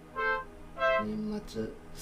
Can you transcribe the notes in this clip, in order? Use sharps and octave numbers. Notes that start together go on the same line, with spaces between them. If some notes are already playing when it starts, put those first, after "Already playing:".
A4 C5
C5 E5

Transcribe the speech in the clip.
年末、